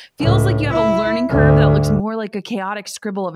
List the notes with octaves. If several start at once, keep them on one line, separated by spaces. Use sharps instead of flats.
C#2 A2
E4
D2 G#2